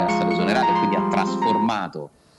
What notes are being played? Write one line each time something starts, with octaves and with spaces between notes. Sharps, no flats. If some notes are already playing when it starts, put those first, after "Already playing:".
Already playing: F3 F5 A#5
G#3 C#6
C#6
G#3
G#5
A#5
F3
C6
G3
C4
A#5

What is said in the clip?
era stato esonerato e quindi ha trasformato